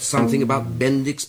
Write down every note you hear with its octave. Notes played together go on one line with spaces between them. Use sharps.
A#2